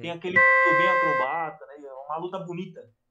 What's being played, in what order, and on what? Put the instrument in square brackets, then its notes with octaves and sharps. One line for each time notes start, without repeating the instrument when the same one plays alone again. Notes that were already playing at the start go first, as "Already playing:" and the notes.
[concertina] C5 [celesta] B6